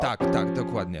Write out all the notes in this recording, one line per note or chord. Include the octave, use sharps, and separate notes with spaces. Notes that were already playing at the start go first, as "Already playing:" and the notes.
F3 C#4 G4 C#5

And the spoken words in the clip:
Tak, tak, dokładnie.